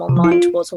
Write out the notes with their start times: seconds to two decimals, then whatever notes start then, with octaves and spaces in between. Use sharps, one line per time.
0.09 C3
0.17 F3
0.24 E4
0.32 F4